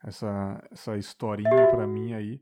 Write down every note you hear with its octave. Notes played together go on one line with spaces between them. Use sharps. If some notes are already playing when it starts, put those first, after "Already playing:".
E5
G4
E5
F#4